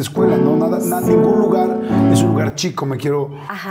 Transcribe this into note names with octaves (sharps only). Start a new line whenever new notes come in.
B2 F#3 A3
B2 F#3 A3
A2 F#3 C#4 E4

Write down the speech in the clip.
escuela, ¿no? Nada, na- ningún lugar es un lugar chico, me quiero, Ajá.